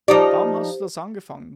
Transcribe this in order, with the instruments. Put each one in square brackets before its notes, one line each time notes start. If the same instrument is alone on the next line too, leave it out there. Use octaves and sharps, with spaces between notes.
[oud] F3 D#4 D5 [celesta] G4 C5